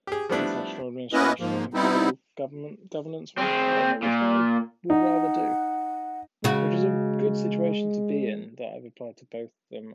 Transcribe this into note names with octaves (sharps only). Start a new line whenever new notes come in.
G4 G#4
F3 G3 A3 B3 D4 E4
A#3 B3 C#4 E4 B4 D#5
G#2 F3 A#3
G3 B3 C4 D#4 E4
C4 G#4
A#2
D#4 F#5
C#3 G#3 F#4